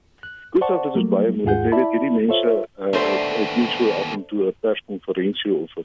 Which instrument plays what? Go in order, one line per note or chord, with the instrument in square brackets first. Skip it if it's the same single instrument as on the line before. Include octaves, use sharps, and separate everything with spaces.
[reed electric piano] F#6
C5 D5 F#5 A5 C#6
F#3 G3 A3 A#3
D#2 G#2 F4 G#4 F#5 G6
E4 D5 E5 A5 B5
F4 A4 C5 C#5 E5
[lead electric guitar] D#2 B3 [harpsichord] A3 [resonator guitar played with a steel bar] D4 C5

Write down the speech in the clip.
Gustav, dit is baie moeilik. Jy weet hierdie mense uh, het nie so af en toe 'n perskonferensie of 'n